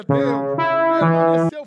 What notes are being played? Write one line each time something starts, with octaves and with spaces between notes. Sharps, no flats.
C#3
E4
E3